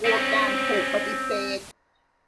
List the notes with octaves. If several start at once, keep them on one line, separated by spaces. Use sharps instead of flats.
C4 C#4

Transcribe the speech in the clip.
กลัวการถูกปฏิเสธ